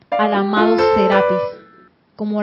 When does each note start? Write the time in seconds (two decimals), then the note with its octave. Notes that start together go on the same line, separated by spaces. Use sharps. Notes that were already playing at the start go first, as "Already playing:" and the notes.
0.12 D5 F5
0.34 G4
0.56 F4 A4
0.78 A4 C5
1.11 B4 D5